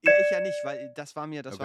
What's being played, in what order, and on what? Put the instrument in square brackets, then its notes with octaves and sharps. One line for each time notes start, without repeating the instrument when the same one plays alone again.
[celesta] D5 G#6 C#7 E7